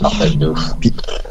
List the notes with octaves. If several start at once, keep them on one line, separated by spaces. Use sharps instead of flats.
G#3
G#3
E3
D3
B3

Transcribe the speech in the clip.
partage de ouf. Puis-